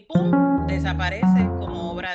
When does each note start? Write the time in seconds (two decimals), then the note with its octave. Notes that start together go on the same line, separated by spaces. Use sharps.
0.15 F3
0.33 C#4
0.58 D#2
1.23 F#3
1.39 F2
1.67 A#1